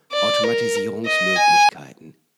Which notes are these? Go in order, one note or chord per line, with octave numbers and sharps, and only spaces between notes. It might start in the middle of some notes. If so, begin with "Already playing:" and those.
D5
A#4
D#5
G#5